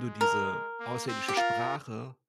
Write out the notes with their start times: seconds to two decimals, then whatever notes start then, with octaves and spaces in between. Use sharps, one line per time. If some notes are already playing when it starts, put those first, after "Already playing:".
Already playing: G#3
0.21 A#4
0.79 A#3
1.08 C4
1.28 G4
1.36 F4 A#4